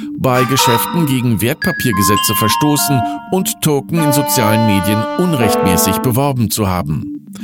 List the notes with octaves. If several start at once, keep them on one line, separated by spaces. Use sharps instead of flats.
D6
B4 A#5 D#6 E6
G#6
C6
F7 G7
A#5
F5
D4 D5
A3 B3